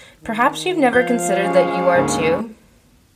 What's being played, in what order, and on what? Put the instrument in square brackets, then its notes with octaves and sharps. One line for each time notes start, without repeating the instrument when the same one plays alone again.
[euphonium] D#3
[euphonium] F3 [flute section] F5 [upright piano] G6
[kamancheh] G#3 C#4
[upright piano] D2 G#2 D3 [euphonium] A#3